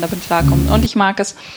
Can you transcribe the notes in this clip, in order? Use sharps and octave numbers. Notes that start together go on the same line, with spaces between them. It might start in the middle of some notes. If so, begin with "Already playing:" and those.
D2 C#3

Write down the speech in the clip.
damit klarkommen. Und ich mag es,